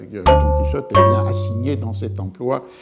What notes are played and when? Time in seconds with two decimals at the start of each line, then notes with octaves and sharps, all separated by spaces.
0.26 D2 C5 A5 D6
0.95 G2 F4 C#5 C#6